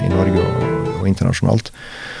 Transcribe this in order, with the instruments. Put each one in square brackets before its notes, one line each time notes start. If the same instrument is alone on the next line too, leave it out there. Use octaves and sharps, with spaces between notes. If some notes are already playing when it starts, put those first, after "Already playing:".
Already playing: [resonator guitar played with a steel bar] E4
[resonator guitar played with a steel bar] E3 [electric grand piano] G3
[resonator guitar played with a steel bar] A4
E3
A4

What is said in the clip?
i Norge og, og internasjonalt.